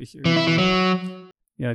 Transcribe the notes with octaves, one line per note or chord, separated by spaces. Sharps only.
E3
E4
E3
F#3